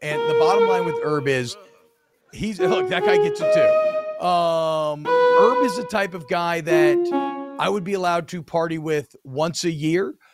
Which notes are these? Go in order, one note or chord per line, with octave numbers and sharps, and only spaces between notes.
A#4
F#4
G#4
D#5
B4
F4
C#4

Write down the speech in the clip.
And the bottom line with Herb is he's, look, that guy gets it too. Um, Herb is the type of guy that I would be allowed to party with once a year,